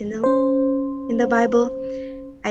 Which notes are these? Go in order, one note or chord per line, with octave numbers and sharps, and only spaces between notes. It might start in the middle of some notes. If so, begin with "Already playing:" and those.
C#4 C5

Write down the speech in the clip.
in the in the Bible. I